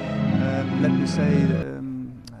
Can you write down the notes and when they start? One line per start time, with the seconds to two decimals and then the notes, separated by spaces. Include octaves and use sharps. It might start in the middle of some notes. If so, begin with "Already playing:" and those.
Already playing: E2 C#3 G#3 C4 D#4 E5
0.24 G#2 F#3 C4 F#5
0.61 C3 F#3 C4 E4 G#5
0.98 F#2 E3 G#3 C#4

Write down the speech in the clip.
Um, let me say um,